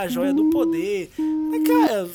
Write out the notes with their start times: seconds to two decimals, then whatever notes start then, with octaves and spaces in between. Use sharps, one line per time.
0.09 B3
0.23 C#4
0.36 D#4
0.50 E4
1.18 D#4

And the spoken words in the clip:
a joia do poder. Mas, cara,